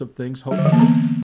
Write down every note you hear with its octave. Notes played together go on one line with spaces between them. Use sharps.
F#3
D3
E3
A#3
B3